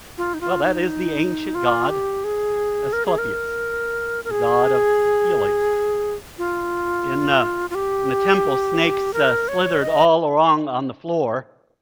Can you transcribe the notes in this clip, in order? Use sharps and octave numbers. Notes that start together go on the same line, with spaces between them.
F4
D#4
F4
D#4
F4
G4
G#4
A#4
G#4
A#4
A#4
G#4
F4
F4
G4
A#4
C#5
D#5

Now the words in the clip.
Well, that is the ancient god Asclepius, the god of healing. In, uh, in the temple, snakes uh, slithered all along on the floor,